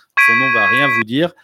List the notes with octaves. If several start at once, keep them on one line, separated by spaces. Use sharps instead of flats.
C#6 G#6 B6 D7 D#7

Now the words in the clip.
Son nom va rien vous dire.